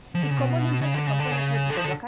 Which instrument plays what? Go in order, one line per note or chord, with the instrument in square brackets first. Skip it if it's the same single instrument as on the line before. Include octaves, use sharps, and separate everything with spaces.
[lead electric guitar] F3
D3
C#3
B2
C#3
D3
C#3
D3
C#3
D3
F3
D3